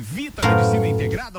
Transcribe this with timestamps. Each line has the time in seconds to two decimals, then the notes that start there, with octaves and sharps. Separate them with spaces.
0.42 F#2 A2 B3 A#4 C5 F5